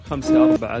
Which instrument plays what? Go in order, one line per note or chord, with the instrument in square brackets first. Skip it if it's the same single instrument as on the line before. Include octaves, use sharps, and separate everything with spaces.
[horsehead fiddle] D#4